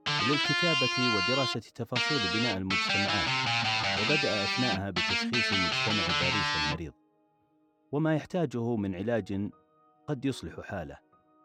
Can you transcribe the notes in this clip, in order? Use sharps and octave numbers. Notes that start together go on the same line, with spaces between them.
D3
F3
E4
F4
A#3
A3
G3
E3
C3
A#2
A2
G2
A2
G3
A3
A#3
A3
A3
C3
E3
D3
C3
D3